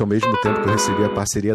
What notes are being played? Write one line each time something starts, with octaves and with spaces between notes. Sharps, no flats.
C5
B4
C2 B2 G#3 A4
C5
B4